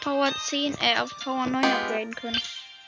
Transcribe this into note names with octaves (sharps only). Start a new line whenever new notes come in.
G#3 B3 F4 G4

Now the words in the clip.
Power 10, äh, auf Power 9 upgraden können.